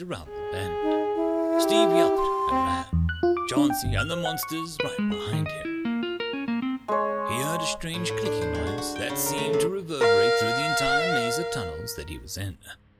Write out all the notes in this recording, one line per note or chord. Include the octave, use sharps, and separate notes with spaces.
G#4
D#4
E4
G4
C6
C4
E2
F#6
F4
D6
D4
G5
G1
F6
C5
F#5
C#6
B4
G#3
G#4
D#3
D#5
E4
A#3
F4
A#4
C#4
A#3
C4
G#3 C#5
A2
A2
D4
C5
G#3
F#4
F#4
G5
C#3
A#4
A3
C3
A#4 F5